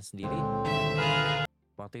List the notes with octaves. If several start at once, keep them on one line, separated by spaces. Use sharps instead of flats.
C#2 A#2 D3 G#3 C4
G2 D#3 E5 E6 G6
F4 G#4 A#4 B4 F5